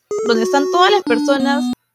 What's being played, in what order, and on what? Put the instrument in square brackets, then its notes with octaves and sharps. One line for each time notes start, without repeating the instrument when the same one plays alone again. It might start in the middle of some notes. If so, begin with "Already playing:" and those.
[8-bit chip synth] G#4
A4
G#4
F#4
D4
B3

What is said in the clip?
donde están todas las personas